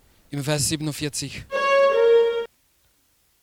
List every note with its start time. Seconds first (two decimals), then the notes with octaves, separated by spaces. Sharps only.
1.54 C#5
1.95 A#4